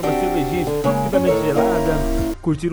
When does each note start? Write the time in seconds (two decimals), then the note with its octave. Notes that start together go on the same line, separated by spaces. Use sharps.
0.03 C4 D4 F#4 G4 G5
0.67 D3
0.84 C#3 G#3 A#3
1.13 C#4
1.26 A2 D#3 A4 A#4 C#5
1.55 A#3 C#4 E4 A#4